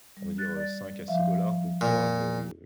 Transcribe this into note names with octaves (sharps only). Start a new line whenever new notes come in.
G3
F#6 A6
D5 A6
F3 E5 F5
A#2